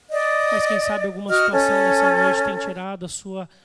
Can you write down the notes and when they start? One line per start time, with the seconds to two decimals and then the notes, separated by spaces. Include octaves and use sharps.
0.11 D5 D#5
1.27 F#4 D#5 F6
1.52 C#4 A4